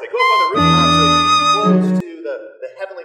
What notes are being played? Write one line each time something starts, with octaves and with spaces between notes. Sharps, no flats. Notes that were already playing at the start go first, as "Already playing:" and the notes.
C6
E2 D4 D#6
D4
D#3 F#3